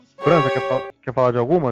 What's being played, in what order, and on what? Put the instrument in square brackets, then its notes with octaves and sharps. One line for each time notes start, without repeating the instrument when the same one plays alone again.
[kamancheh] G4 [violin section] C#5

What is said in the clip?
França, quer, fala- quer falar de alguma?